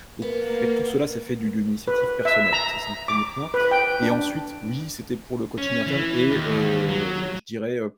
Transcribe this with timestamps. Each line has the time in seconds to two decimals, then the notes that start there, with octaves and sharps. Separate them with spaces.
0.22 A#3 B3 A#4
1.88 B4
2.25 E5
2.53 A#5
3.08 D6
3.54 B4
3.71 G5
4.02 D4
5.58 C#4
5.87 E3
6.31 D#2
6.89 F#3